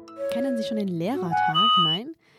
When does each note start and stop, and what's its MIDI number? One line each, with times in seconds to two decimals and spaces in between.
0.18 0.78 73
1.14 1.28 66
1.30 1.52 78
1.30 1.49 80
1.54 1.81 87
1.54 1.94 102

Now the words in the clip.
Kennen Sie schon den Lehrertag? Nein?